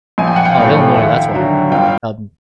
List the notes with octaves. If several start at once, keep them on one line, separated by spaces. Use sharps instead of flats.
A#1 G#5
G5
F#5
F5 G5
A2 F3 A3
D#2 E5 F#5
D3 F#3
G1 F5 G5